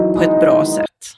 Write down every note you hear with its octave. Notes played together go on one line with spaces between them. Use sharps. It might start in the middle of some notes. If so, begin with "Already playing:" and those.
Already playing: D#3 E3 F#3
G#3 B3 D#4
D#3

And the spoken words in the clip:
på ett bra sätt?